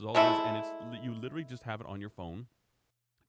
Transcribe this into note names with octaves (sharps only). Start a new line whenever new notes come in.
G#3 A3 E4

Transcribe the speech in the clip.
is all it is, and it's you literally just have it on your phone. If